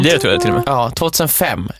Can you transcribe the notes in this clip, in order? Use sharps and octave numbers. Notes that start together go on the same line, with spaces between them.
G4
F4